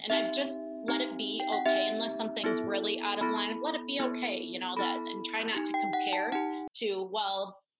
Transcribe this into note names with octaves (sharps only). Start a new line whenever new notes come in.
C4 D#4 G4 E5
C4 D#4 G4
G5
F#5
C4 D#4 G4 E5
B3 E4 A4
B3 E4 A4 B5
B3 E4 A4
B3 E4 A4 B5
D#4 G4
G5
F#5
A5
D#4 G4 F#5